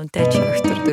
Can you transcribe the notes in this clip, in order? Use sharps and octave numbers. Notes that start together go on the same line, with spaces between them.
B2
D5
D#4